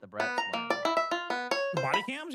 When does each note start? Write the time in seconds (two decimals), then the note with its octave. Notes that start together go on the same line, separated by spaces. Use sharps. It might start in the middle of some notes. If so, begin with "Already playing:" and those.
0.20 B3
0.38 A#5
0.53 A#3
0.70 D5
0.85 E4
0.97 E5
1.11 F4
1.30 B3
1.51 C#5
1.77 C5
1.94 B5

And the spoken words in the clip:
The Brett's wearing them. the body cams.